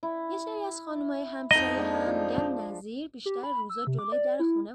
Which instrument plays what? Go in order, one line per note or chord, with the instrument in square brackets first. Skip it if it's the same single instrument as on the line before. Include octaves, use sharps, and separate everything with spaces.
[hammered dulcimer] E4
[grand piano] F2 D#4 A#5 [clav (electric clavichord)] D#5
[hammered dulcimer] G#3 D4
F3
[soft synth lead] G4
B5
E6
C3
D6
D5
E4